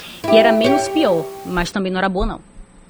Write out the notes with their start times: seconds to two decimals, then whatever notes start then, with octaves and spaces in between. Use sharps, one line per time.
0.24 E4 G4
0.64 G4 C#5